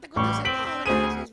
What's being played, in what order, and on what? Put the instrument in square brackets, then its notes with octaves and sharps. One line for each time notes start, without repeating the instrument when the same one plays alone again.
[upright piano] A1 C#6 [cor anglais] G3
[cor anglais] C4 [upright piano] B6 D7 F#7
[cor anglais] C4 [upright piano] B6
[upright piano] D2 C5 D#7 [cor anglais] G#4